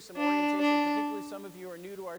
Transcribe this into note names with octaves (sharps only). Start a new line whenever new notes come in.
D4
D4